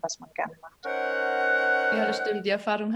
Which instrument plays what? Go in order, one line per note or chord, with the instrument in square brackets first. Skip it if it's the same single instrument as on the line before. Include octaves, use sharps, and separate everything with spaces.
[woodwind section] C#4 D#4 A#4 C5 F#5